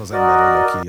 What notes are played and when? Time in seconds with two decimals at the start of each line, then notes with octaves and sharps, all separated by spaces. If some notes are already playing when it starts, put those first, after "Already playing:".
0.13 F#4 A#4 D5 D#5